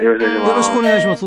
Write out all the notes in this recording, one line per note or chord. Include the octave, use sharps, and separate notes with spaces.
A#3
D#5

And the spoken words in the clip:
よろしくお願いします。よろしくお願いします。